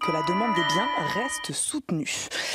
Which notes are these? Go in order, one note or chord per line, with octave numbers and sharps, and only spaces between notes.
D4 E4 B5 D#6 D7
A#6 G7